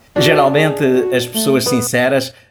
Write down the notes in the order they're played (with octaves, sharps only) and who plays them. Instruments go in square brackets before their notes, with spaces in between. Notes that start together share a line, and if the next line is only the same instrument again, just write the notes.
[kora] D4 [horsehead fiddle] F#4
[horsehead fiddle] G#4
F#4
A3
[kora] B3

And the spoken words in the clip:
Geralmente as pessoas sinceras